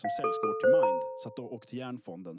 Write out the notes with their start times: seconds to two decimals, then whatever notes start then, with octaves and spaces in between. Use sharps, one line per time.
0.04 F5
0.24 A4
0.43 A4
0.63 C5
0.83 A#5